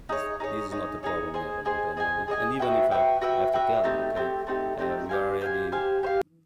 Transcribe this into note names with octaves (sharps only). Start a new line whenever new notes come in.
D#4 G#4 C#5
D#4 G#4 C#5
D#4 G#4 C#5
D#4 G#4 C#5
G#4 C5 D#5 G#5
G#4 C5 D#5 G#5
G#4 C5 D#5 G#5
G#4 C5 D#5 G#5
F#4 B4 E5 G5
F#4 B4 E5 G5
F#4 B4 E5 G5
F#4 B4 E5 G5
A3 C4 D#4 G4
A3 C4 D#4 G4
A3 C4 D#4 G4
A3 C4 D#4 G4
G4 C5 F5 G#5
G4 C5 F5 G#5
G4 C5 F5 G#5
G4 C5 F5